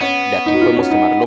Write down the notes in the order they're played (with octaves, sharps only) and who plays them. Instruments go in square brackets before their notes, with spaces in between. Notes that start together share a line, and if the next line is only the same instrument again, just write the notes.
[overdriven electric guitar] B3 [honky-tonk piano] C#4
[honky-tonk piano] D#4
F#4
F4
C#4
D#4